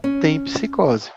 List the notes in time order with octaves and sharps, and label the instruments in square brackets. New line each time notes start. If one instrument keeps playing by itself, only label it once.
[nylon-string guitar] C#4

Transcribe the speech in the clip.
tem psicose.